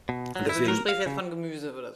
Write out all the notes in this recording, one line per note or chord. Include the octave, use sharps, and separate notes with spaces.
B2
F#3
E4
A#4
F5
C#3